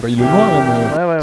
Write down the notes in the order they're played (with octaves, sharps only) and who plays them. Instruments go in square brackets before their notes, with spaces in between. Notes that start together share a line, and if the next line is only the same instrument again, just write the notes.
[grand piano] C2 C3 E3 A#3 [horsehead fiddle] G4
[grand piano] C2 C3 E3 A#3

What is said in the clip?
Bah, il le noie même. euh, Ouais, ouais, ouais.